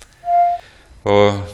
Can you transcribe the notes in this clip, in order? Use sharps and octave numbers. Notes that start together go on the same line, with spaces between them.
F5